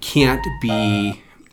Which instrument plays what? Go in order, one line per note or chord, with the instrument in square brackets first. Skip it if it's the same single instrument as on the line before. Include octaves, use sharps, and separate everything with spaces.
[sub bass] G#1 [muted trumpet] A#5
[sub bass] A2 [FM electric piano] C#5 D#5 G5 [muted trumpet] F5